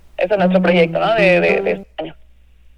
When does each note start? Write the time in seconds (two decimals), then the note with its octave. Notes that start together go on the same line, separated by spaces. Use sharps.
0.40 F#3
0.67 F#3
0.76 F3
0.86 E3
1.18 F3
1.49 G3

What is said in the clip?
ese es nuestro proyecto, ¿no? De, de, este año.